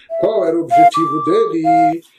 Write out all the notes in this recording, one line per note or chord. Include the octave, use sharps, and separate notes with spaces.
E5
F5
D6
F5